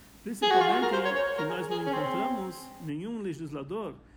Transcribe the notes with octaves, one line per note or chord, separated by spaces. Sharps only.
G#4
F#4
F4
F#4
A#4
C5
C#5
C#5
C#5
A#4
G#4
G#4
C#4
C4